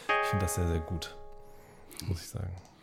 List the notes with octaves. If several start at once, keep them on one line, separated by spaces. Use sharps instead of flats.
G#4 C#5 D#5 G5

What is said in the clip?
Ich finde das sehr, sehr gut. Muss ich sagen.